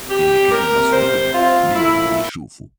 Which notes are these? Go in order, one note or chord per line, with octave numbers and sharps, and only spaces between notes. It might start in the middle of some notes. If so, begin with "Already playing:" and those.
Already playing: C3
G3 G4
C3
A#3 A#4
C3
G3 C5
C3
C4 F4
A#2
A3 E4
A#2
E4